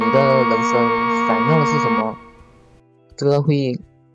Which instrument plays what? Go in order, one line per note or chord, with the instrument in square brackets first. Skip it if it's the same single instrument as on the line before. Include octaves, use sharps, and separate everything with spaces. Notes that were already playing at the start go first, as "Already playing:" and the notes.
[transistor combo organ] A#3 C#6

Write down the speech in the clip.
你的人生想要的是什么，这个会